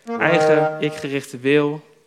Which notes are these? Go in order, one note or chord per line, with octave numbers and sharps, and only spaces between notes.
A#3
A2
D#3